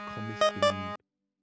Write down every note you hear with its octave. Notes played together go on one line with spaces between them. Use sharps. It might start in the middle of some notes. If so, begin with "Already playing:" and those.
Already playing: G#3
D#5
D5